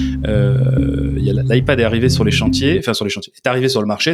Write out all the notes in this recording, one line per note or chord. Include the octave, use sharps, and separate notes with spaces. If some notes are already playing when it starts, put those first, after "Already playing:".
Already playing: C#2 C4
C3
C#2 C#4
C3
F#1
E2 C3
F#1 C4